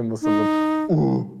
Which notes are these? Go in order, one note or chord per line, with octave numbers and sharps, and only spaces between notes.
D#4